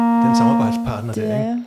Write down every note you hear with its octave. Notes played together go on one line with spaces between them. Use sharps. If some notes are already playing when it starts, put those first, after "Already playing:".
Already playing: A#3